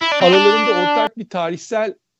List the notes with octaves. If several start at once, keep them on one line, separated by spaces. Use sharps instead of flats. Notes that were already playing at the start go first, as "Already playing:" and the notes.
E4
D4
C4
D4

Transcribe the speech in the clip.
aralarında ortak bir tarihsel